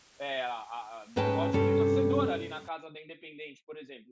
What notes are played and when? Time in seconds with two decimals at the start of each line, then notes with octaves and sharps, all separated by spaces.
1.16 G#2 C#4 B4 D#5 G5 A5
1.53 G2 C3 C#4 A4